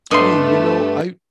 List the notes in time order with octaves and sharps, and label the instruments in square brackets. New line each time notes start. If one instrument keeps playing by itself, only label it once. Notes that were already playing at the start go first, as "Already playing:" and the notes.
[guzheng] G2 [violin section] A3 B3 [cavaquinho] D#5 C6